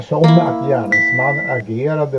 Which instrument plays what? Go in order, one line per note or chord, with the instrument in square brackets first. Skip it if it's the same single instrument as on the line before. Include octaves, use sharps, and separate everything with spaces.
[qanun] A#3 E4
[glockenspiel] B6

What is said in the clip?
som att gärningsmannen agerade